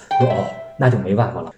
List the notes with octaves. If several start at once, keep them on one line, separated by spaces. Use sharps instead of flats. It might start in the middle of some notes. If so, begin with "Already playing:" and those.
G5
C5
E5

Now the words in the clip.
他说：“哦，那就没办法了。